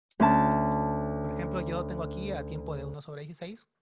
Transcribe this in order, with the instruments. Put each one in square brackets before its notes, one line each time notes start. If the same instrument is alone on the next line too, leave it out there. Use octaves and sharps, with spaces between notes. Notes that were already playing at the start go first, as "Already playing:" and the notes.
[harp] D2 C#4 A5